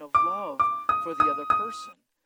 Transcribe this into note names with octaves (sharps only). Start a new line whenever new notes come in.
D6
D6
D#6
D#6
D#6